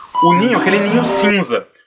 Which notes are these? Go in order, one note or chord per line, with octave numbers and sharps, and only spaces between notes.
B5
C#3
C#4 D#4 F4 F#4
D3 G#3 C#5 D5 C6
E3 G#3 A#3 B3
C4 G4 D5 F5 A5 A#5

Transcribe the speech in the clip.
o ninho, aquele ninho cinza,